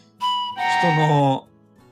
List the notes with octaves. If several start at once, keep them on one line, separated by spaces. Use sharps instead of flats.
B5
F#5 G5 A#5